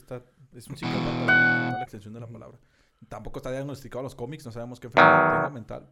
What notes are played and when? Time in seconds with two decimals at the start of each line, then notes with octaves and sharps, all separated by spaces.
0.84 B2 E3
1.28 F#5
4.97 E2 D#3 F#3